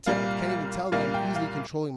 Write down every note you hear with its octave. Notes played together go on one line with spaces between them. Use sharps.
C2 A#2 G3 A#3 F5
C2 A#2 G3 A#3 F5
G5
F5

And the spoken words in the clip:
tell can't even tell that I'm easily controlling